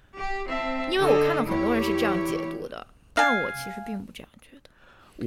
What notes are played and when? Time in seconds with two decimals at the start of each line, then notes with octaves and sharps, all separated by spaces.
0.18 G4
0.48 C4 E5 A5
0.99 D3 A4 D#5
1.47 E2 E4 G4 C#5
1.83 E4
3.17 F5 G#5